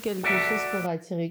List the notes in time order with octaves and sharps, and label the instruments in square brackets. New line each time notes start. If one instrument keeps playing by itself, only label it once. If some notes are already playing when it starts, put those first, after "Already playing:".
[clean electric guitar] F#4 A4 D5 E5